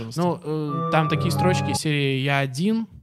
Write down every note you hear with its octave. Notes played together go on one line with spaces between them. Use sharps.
E3 D6
G2 C#3
G#5